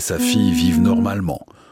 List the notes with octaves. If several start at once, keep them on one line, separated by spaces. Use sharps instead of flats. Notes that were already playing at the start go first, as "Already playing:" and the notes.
B3
A#3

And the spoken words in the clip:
sa fille vive normalement,